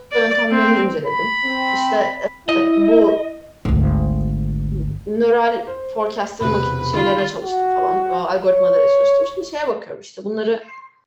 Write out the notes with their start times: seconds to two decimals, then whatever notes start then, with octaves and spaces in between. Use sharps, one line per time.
0.12 D5
0.49 A#3 C4
1.07 B5
1.44 C4
2.49 E4 D#5
3.65 G#1 D2
5.67 C5
6.40 E1 C3 B4 B5
6.93 D#3 F4
7.43 F#4
8.48 C#5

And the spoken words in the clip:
yöntemlerini inceledim. İşte e, bu nöral forecasting şeylerine çalıştım falan. Algoritmalara çalıştım. Şimdi şeye bakıyorum işte bunları